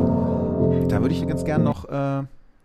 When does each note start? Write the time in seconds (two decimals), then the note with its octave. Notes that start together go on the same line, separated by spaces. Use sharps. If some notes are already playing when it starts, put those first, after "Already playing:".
Already playing: G1 F2 C3 F3 A#3
0.59 F2 C3 F3
1.56 A#2 F3 A#3